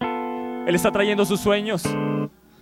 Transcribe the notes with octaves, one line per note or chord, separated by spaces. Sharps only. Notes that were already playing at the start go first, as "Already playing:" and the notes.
B3 F4 A4
D3 G#3 B3 A4 C5